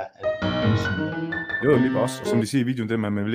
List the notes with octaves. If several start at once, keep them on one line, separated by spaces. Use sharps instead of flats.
D#5
B1
F#1
F#6
D#3
E3
A6
A6
C3
G#3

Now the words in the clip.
at, at Gud siger. Og, og, Jo, lige også, og som de siger i videoen, det at man vil